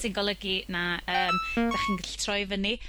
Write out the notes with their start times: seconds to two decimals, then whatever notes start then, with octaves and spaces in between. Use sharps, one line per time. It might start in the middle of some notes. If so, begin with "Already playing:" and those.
1.14 G5
1.29 E6
1.57 A#3
1.71 C#6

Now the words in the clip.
...sy'n golygu na um, da chi'n gallu troi fyny